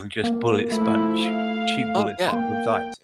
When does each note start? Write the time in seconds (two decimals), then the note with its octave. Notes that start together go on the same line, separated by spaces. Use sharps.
0.24 A#3
0.72 F3 A3 E4
1.25 F5
2.32 A#3 G5